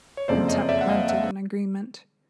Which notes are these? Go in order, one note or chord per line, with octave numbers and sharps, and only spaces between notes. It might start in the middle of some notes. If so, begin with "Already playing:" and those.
C#5
F#1 F2 C#3 F3 C5 D5
C#5 D#5
D5 E5
F#5
D#5 F5
E5 F#5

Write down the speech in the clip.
and Tuck grunted in agreement.